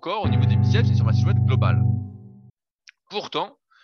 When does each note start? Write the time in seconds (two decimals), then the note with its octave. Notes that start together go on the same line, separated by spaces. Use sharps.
0.24 G2 B2 G#3